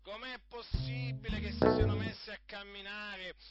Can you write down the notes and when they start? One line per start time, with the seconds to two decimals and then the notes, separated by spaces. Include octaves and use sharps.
0.74 C3
1.29 D#2 G#3
1.62 B1 A3
1.80 G2